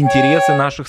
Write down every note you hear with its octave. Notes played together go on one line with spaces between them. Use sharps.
C#5 G5